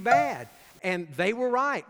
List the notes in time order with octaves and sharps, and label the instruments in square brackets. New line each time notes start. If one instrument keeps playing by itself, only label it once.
[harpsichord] F5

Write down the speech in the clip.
bad. And they were right.